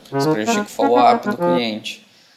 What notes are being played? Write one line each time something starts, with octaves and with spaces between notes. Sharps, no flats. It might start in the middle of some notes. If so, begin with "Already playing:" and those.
C#3
D#3
A#3
G#3
C#4
C#4
A#3
G#3
F3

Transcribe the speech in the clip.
Isso prejudica o follow-up do cliente.